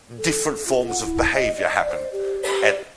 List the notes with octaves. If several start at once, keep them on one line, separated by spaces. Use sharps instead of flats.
A4
F4
F#5
E4
D#5
D5
C5
G4
G4
D5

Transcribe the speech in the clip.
different forms of behavior happen at